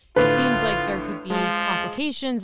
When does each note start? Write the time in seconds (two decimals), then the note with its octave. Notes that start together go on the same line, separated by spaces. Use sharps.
0.16 A2 D3 F4 B4
1.30 F3 G#3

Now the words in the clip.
It seems like there could be complications.